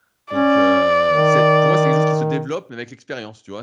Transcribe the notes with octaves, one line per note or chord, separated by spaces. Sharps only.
C#4 D5
D#3